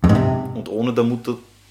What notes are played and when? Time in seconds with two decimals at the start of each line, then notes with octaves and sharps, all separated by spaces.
0.04 F2
0.09 G#2
0.15 C3